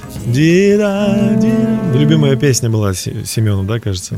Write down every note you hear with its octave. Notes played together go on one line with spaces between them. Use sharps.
F1 B2 A3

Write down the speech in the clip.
Ди-да-ди-да. Ну, Любимая песня была Се- Семена, да, кажется?